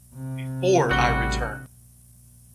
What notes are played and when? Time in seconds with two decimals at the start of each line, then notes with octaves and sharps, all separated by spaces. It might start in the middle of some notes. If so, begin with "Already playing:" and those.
0.15 C3
0.90 A1 D2 G3 F#4 F#6 G7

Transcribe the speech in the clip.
before I return.